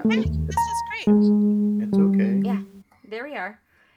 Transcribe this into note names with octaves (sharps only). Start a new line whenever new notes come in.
A3
D#2
A#5
G#3
G3